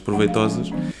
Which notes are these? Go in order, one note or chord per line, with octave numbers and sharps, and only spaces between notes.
F3 A3 D4 F#5
F5
F3 G#3 C#4
D#3 F#3 B3 D4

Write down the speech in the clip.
proveitosas.